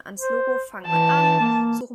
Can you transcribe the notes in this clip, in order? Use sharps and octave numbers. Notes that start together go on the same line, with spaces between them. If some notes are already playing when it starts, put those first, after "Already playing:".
C5
E3 A5
A#3